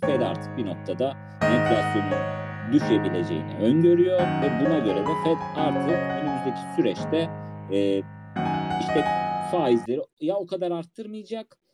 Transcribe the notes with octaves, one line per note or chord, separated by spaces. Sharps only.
G#2 D#3 C#5
G#2 D#3 D#5
F#5
D#5
C#5
G#2 D#3
F#2 D#3 F#5
D#5
C#5
G#4
B5
G#5
G#5
F#2 C#3 F#5
C#5
D#5
C#5
F#5
G#5
G#2 D#3
F#2 D#3 F#5
G#5
F#5
F#5
D#5
F#5
G#5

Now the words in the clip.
Fed artık bir noktada enflasyonun düşebileceğini öngörüyor ve buna göre de Fed artık önümüzdeki süreçte e, işte faizleri ya o kadar arttırmayacak